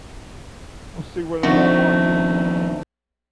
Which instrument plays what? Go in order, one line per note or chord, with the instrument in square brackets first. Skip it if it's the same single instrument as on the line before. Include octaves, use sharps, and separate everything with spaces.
[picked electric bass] D#3 F3 C4 [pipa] A3 F#4 [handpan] D4 D#4 C5